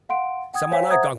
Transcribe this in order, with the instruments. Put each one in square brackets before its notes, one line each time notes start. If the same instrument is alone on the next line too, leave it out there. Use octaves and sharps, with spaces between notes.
[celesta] F5 F#5 C6 D7
F#5 G5 D#6 G#6
C5 C#5 F5 G5 G#5 B6
C5 E5 F#5 A#5 D#6 G#6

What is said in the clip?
Samaan aikaan